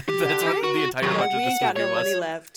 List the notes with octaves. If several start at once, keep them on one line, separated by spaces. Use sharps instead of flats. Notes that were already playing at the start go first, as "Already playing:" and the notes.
G4
F#4
D#3 F#3
F#5
C#5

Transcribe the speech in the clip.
That's what Right? the entire budget we of ain't this got movie no was. money left.